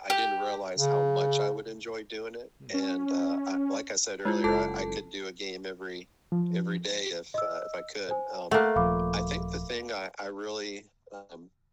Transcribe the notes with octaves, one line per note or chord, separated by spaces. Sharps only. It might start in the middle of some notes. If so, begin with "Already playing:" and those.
G4
C#3
C#4
G#3 E4 F4
F#1 A4 A5
F3
D#5 E6
C5 G#5
A3 A#3 F#5 F#6
D#1 F3 F5 B5 D6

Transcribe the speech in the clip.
I didn't realize how much I would enjoy doing it. Mm-hmm. And uh, I, like I said earlier, I, I, could do a game every every day if uh, if I could. Um, I think the thing I, really um,